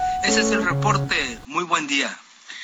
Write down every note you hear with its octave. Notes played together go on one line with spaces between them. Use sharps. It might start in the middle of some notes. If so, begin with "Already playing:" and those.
Already playing: F#5
A3 C#4
C#3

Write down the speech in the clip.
Ese es el reporte. Muy buen día.